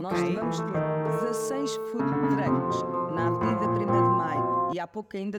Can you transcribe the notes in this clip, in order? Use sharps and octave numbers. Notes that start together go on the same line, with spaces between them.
F3 A3
E3
A3
D#3
A3
A3
C#3 A3
D3
C#3
C3 F3
B2
F3
A#2
A2 F3
A#2
A#2 C4
B2 F4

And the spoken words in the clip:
Nós vamos ter 16 food trucks na Avenida 1 de Maio e há pouco ainda